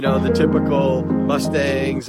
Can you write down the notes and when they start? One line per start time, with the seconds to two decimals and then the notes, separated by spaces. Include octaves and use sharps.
0.05 F2 G#3
0.28 A#3
0.39 D#3 G#3 A#3
0.51 C4
0.75 F2 G#3
1.09 D#3 G#3 C4
1.45 F2 D#4
1.68 G4
1.80 D#3 G#3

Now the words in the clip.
know the typical Mustangs